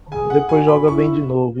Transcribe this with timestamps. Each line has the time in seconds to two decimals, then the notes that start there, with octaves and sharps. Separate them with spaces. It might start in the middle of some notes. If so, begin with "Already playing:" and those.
0.11 G#4 G#5
0.30 F#5
0.49 F#4 G#5
0.68 B5
0.87 E4 C#6